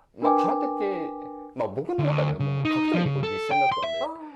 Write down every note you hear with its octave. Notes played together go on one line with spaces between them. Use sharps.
D4 A#4 B4 G5 G#5 D6
D2
C#3
D#4
F3
C#3
A4
G5
C6
E5